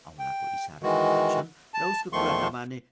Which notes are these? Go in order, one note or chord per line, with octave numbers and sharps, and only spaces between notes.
G5
D#3 E3 G#3 F#4
A5
E2 D#3 F3 A3 C6 C#6